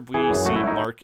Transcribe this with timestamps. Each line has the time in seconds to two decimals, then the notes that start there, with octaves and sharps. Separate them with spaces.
0.14 E3 G#4
0.30 F#2
0.45 A3 F#4
0.56 E4
0.67 D#4